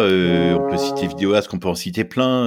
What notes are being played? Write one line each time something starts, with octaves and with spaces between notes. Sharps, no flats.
C#3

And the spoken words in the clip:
Euh, on peut citer Vidéoask, on peut en citer plein.